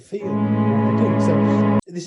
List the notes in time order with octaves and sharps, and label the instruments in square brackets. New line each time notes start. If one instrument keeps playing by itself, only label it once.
[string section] A2 E3 G#3 C#4